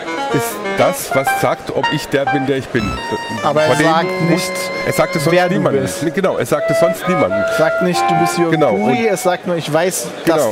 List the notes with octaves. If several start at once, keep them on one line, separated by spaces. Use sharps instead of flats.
E3
C#4
A#3
G#3
G3
C#4
F5
G5
A#5
G5
B1 E6
A#5
D5
F5 A5 G6
F#3 C#5 C6
E5
C#5 F#5 C6 D#6
E5 F6
F4 G5
F#5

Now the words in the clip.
ist das, was sagt, ob ich der bin, der ich bin. Aber er sagt nicht, er sagt es sonst wer niemandem. du bist. Genau, er sagt es sonst niemandem. Sagt nicht, du bist Jürgen Genau, und- es sagt nur, ich weiß, dass Genau.